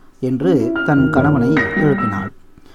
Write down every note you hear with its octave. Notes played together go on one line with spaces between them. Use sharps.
C#4
E4
F6
D#2
A1
A#3
A#6
G3
E6